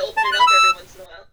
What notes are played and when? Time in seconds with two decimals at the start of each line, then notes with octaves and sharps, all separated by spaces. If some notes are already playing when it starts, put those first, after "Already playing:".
0.17 A5
0.25 C6
0.32 F#6
0.40 B5
0.47 E6